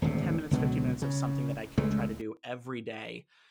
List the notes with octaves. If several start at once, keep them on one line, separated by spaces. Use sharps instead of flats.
D#1 G#1 D2 C3
C#2 B2 D3 F#3
C#3
C#2 G#3 A3